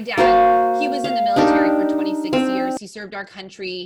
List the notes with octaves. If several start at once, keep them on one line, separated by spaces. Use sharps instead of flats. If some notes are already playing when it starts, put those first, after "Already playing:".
A#3 F#4 C5 F5
F5
D4 D#4 G4 A#4
C4